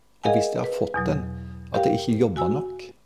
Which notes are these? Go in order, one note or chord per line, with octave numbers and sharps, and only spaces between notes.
G#4 A#4 D#5 F5 F#5 G#5
B4
E2 B2 F#3
G4 A#4 F5 G5
F#4 G#5 E6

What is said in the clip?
og hvis jeg har fått den, at jeg ikke jobba nok,